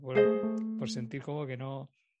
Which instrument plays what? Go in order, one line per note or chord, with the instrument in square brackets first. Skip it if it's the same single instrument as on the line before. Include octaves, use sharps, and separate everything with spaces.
[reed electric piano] G#3 [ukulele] G#4 C5 D#5
[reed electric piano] A3
G#3
A3